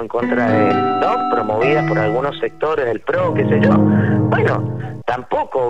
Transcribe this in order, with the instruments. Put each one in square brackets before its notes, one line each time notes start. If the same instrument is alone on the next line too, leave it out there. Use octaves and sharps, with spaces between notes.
[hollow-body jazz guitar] B3 [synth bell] A6 B6
[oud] C#3 E3 [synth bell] G3 D#4 [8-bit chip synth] F#5 E6
[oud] D4 G4 [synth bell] F7
[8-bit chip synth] D#3 E4 B6 [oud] F#4 [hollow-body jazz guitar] E5 [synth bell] F#5 D#6 E6
[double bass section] G#2 B2 D3 D#3 F3 G#3